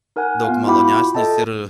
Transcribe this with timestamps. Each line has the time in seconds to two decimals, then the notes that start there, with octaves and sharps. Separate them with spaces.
0.16 D#4 A#4 F#5 G#5 F#6
0.44 B3 F4 F5
0.67 E4 F#4 E5 G5 B5 D6
0.95 F4
1.15 A4 D#5 E5 G5 A5